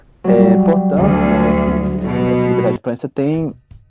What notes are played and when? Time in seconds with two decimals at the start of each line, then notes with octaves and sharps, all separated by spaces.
0.24 F#3 G3
0.98 D2
2.06 B2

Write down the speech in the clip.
é, portanto, né, esse, é, essa liberdade de imprensa tem